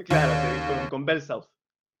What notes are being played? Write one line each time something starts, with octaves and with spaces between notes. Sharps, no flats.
D#2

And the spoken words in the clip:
Claro, sí, con, con Bell South.